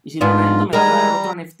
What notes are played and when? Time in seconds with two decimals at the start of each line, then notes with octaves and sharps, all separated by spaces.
0.21 G#2 B3 D4 F4
0.73 G3 G#3 A#4 A#5